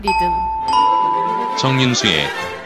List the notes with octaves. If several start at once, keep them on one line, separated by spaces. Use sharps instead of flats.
A5
A5
B5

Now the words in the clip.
리듬. 정윤수의